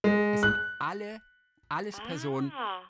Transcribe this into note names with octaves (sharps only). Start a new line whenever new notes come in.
G#3
F#6